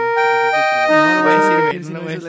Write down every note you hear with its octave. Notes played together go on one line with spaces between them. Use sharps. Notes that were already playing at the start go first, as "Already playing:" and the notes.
Already playing: A#4
G5
D#5
D#4
A#4